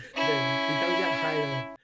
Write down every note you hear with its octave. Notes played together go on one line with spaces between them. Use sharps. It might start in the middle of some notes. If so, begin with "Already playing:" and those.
C#4 E4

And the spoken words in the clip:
对你当下嗨了。